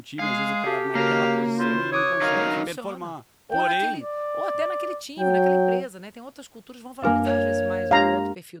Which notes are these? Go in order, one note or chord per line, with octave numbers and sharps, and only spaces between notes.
G#3 G#4 F5
F#4 G4 A4
C#3 A#3 F#4 A#4 F5
C#4 E4 F4 B4 C5
C#5 E5 D6 D#6 F#6
F#3 D#4 A#4 F5
G5
D5
F#3 G5
F#2 A#3 D4 A#4 F5 G#5
C#5
G#3 D4 G4 F5 A#5